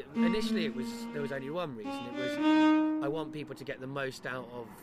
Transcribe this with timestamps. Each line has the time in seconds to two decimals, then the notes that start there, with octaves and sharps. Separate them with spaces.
0.15 A#3
0.45 A3
0.72 A#3
1.85 C#4
2.14 D4
2.41 D#4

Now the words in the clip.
It, initially, it was there was only one reason. It was I want people to get the most out of